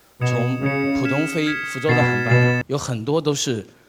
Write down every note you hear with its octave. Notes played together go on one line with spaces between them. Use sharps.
B2 D#6 G#6 C#7 E7
C#3 D#6 G#6 C#7 E7
F6 G#6 B6 E7
F6 G#6 B6 E7
B2 A6 C7 E7
B2 A6 C7 E7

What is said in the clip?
从浦东飞福州的航班，有很多都是